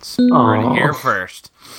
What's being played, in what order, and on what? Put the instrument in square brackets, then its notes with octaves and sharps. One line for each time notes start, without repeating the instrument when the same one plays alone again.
[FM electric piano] B3